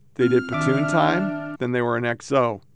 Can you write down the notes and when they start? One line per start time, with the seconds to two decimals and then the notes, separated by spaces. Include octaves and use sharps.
0.20 C4 F4 F6
0.53 D#3 D4 E5 D6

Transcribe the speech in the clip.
they did platoon time, then they were an XO.